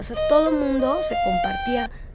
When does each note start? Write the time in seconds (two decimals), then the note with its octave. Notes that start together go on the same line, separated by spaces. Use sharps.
0.14 D#5
0.46 C5
0.79 D#5
1.11 F5
1.43 G5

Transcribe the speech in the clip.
O sea, todo mundo se compartía